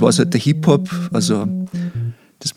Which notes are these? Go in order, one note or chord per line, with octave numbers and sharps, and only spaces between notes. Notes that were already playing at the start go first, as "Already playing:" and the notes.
Already playing: F3
D#3
F#3
F3
F3
F#3
F3
A#2